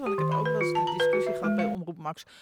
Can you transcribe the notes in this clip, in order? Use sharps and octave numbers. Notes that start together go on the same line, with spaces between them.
G4
D#3
B5
B4
F4
A5
A#5
B4
F#4
E5
G#3
F5